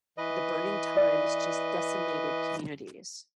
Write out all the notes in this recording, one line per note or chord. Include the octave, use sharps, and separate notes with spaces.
E3 B4 D#5
D5